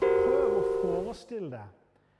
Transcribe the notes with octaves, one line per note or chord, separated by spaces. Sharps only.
F#4 G4 A#4 C5